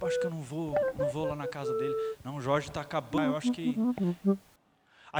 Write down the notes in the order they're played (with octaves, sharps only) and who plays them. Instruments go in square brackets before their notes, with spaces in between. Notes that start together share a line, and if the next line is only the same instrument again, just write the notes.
[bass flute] B4
D5
C5
C5
D5
C5
B4
A4
D4
C4
B3
B3
A3
B3
G3
F3
G3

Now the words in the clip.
acho que eu não vou, não vou lá na casa dele. Não, o Jorge está acabando. Eu acho que a